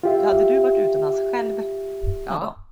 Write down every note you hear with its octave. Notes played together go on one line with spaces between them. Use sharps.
F4 G4 E5